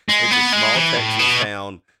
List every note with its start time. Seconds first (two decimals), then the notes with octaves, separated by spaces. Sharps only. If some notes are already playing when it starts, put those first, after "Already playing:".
0.09 G#3
0.31 B3
0.53 G#3
0.75 E3
0.97 A2
1.19 B2